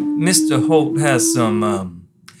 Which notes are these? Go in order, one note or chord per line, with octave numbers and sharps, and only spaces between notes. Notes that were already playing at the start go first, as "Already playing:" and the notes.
Already playing: D4
D#4
E4
F4